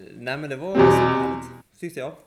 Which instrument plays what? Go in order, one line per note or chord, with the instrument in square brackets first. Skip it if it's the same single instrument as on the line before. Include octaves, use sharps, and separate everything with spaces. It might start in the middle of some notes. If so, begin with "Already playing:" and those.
[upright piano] E2 B2 G3 C4